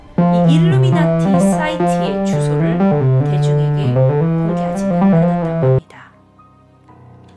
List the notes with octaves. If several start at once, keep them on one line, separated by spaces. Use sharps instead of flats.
F3
E3
C3
F3
E3
G3
F3
G3
F3
F3
G3
D3
E3
F3
G3
D3
C3
D3
B2
C3
D3
E3
F3
G3
F3
G3
E3
F3
E3
C3